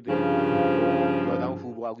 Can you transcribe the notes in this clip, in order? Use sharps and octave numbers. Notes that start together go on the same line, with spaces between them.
G2 C#3 F3